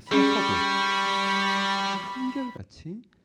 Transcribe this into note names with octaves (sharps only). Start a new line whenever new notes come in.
G3 C#4 G#4 B5 C#6